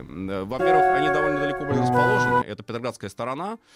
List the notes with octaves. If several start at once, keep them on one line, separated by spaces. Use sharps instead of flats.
F#4 C#5 F5
B2
B4